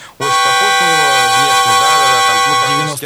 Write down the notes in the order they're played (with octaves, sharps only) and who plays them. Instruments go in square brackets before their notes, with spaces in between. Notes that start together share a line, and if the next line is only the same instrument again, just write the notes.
[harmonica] B4 G5 C#6